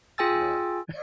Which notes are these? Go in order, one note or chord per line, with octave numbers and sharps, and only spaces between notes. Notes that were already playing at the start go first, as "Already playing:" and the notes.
F4 G#4 G5 G#5 E6 A6